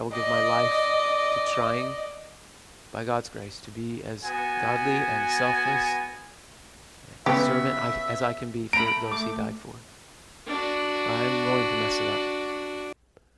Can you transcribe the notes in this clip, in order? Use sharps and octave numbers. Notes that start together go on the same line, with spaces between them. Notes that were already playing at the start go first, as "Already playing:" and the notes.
D5 D#5
B3 F#4 G#5
C#3 B3 G4 E5
A3 A#5 B5 D7
D6
D4 F#4